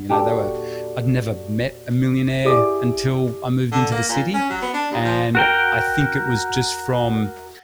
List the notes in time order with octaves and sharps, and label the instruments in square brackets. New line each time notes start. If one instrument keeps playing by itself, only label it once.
[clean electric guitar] A#2 [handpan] D4 F#4 [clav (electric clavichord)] G4 A4
[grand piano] E4 G4 G#4 D5 D6
[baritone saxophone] D3
A#3
A#2
C#4
F#3
B3
D4
D#2
F3
[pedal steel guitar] F#4 A#4 G5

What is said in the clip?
You know, they were, I'd never met a millionaire until I moved into the city. And I think it was just from